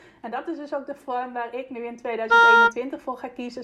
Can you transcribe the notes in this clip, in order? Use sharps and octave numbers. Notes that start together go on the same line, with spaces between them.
A#4